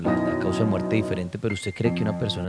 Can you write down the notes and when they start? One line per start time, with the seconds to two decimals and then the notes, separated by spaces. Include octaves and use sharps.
0.04 F#2 B2 D#3 E4 D#6 A#6
1.50 C7
1.85 F2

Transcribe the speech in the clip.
la, la causa de muerte diferente, pero ¿usted cree que una persona